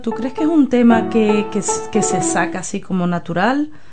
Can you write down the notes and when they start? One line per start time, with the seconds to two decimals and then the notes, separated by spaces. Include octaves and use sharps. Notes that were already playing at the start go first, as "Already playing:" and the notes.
0.11 A4 A5
0.37 A4 A5
0.90 A2 F#3 A3 F#4 F#5
1.29 A4 A5
1.68 A4 A5
1.95 F#4
2.02 A4
2.10 F#3 F#4
2.21 E4
2.28 F#4
2.36 E4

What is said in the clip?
¿Tú crees que es un tema que, que, que, se saca así como natural?